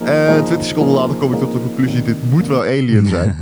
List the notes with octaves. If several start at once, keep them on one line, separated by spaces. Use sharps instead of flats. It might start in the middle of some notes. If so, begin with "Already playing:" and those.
Already playing: F3 A#3 D#4 G#4
F3 A#3 D#4 G#4
F3 A#3 D#4 G#4
F3 A#3 D#4 G#4
C3 D#3 A#3 D4
C3 D#3 A#3 D4